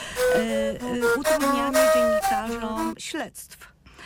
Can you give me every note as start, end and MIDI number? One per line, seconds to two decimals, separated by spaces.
0.17 0.38 71
0.48 0.70 73
0.80 0.94 59
1.00 1.15 70
1.24 1.36 75
1.40 1.73 61
1.73 2.21 75
2.22 2.38 79
2.46 2.75 58
2.75 2.88 64